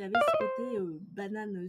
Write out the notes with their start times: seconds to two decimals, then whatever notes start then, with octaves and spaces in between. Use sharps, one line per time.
0.15 F5
0.21 D5
0.28 E5
0.34 D#5
0.41 C5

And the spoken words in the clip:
avait ce côté euh, banane